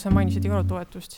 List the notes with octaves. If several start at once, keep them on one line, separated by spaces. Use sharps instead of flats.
F#2 A3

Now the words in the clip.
sa mainisid eurotoetust,